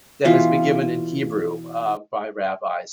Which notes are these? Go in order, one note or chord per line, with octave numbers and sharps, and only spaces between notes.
B2 E3 F4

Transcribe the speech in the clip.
that has been given in Hebrew uh, by rabbis.